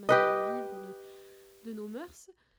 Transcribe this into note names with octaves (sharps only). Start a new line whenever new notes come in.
G4 B4 D#5